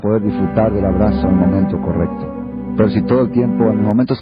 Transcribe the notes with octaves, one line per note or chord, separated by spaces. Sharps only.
C#2 C#3 G3 B3
G3 B3
A#3 C#4
C#2 B2 G3 B3
G3 B3